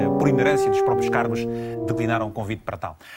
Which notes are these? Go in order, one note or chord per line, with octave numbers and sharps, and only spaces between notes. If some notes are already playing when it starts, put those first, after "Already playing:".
Already playing: C#3 G3 B3
G4
A#2 A#3
E4